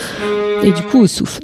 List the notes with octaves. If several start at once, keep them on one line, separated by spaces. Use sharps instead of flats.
G#3